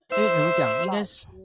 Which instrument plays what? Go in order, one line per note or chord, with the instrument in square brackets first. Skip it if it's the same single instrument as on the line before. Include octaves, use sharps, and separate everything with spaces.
[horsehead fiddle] C5 [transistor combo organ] E5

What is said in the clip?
因为怎么讲，应该是